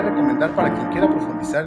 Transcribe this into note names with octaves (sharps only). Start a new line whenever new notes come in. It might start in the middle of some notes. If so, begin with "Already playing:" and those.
Already playing: A#1 A2 F3 A#3 D4 D#4
D4
B1 A2 F3 A3
D#4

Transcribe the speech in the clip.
recomendar para quien quiera profundizar